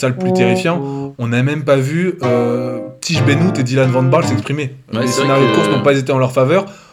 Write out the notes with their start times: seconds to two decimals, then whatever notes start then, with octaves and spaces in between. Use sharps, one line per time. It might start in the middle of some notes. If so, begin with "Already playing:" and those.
0.18 F#3
0.73 C#3
2.23 C4 D#4 F#4
3.15 A2 D3 F3
3.83 F3
4.22 G#2 D3 D4
4.98 E3 G3 C5